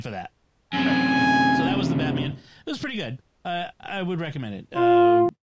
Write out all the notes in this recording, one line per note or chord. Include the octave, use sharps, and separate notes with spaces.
F#2 C3 G#5
F4